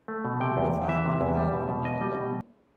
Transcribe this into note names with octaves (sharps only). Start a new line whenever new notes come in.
A3
B2
C3 G5
E2
E2
E3 E5
C3
E2
G3
B2
B2
B3 D#5
G3
B2